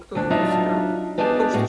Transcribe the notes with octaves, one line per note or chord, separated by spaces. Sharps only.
D2 D4
F#3 D4 D#4 F4 E5 A5
B3 D4 D#4 G4 G#4 A5
A2 F#4 G#4